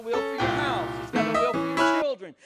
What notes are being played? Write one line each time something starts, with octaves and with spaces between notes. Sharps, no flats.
C#4 A4
C2 A#2 G5
D#3 E3 A3 E4
D#5 E5 D#6
E3 C#4
E4 C#5 G#5 B5 F6 F#6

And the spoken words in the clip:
will for your house. He's got a will for your children.